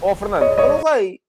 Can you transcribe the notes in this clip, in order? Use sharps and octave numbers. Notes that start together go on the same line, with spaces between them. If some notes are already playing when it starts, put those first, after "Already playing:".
C#5 D#5
C#5 D#5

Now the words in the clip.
Ó oh, Fernando, eu não sei.